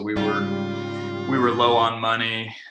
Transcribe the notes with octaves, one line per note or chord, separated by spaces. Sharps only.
G#2 C#3 G3 F4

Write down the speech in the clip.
we were we were low on money.